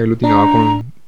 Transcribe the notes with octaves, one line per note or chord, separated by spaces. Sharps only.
D4 A#5